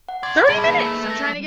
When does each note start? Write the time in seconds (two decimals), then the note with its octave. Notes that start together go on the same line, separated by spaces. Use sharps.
0.09 F#5
0.23 C#3 D5 C6 G#6
0.49 B2 G3 G#4 A5 B5
0.66 A#3 D#4 A#4 B4
0.80 A4 E5
1.07 A#6 C#7